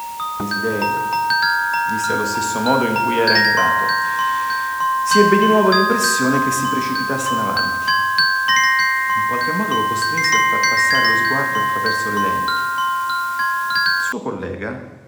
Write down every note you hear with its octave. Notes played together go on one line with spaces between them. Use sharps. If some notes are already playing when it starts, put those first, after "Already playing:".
Already playing: A#5
D#6
G6
A#5
A#5
G6
F6 G#6
A#5
F6
A#5
F6
A#5
G6 G#6
A#6
G#6
C6
G6
C6
G6
C6
C6 G6
C6
D#6 G#6
G6
C6
C6
G6
C6
G6
C6 G#6
G6
C6 A#6
C7
A#6
G6 C7
C6
G6
C6
G6
C7
A#6
C6 C7
G6 C7
A#6
C6 G#6
A#6
G6
C6
G6
C6
F6
C6
F6
C6 G#6
F6
G#6
G6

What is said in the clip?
desiderio, disse allo stesso modo in cui era entrato. Si ebbe di nuovo l'impressione che si precipitasse in avanti. In qualche modo lo costrinse a far passare lo sguardo attraverso le lenti. Suo collega